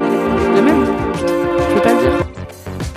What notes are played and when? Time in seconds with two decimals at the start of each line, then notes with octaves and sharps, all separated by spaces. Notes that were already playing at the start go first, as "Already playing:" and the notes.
Already playing: F3 A#3 D4 G4
1.22 D4 F4 C5